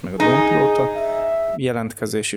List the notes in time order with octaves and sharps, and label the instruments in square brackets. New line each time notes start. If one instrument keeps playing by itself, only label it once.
[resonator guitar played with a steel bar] D#4 [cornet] G#4
[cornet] E5